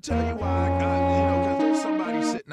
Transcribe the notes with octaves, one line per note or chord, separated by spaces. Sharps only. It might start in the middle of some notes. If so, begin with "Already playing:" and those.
E2 A#3
F2 C#4
D#4
A#3